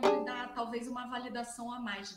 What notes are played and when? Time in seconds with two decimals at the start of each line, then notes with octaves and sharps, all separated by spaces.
0.03 G3 D4 G#4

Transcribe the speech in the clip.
de dar talvez uma validação a mais,